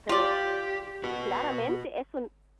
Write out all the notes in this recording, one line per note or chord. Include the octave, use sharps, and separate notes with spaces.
F4 G4 D5
F#4 B4